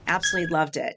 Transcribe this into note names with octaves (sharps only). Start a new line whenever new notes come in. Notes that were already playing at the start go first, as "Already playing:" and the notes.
G#6